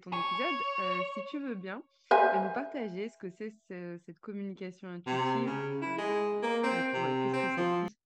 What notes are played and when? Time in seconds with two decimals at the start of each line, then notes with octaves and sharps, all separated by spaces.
0.13 C#5
2.11 C5 E5 G#5
5.06 C3
5.46 C#3
5.81 E4
5.98 G#3
6.43 A#3
6.63 C4
6.93 C3
7.33 C4
7.57 F3